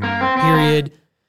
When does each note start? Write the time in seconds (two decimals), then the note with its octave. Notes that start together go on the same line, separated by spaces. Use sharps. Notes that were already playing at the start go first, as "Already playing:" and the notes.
0.03 A#3
0.21 C4
0.37 C4
0.54 A#3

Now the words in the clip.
Period.